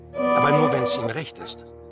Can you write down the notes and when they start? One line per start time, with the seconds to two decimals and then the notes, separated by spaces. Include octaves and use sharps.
0.17 B3 D5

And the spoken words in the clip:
Aber nur, wenn es Ihnen recht ist.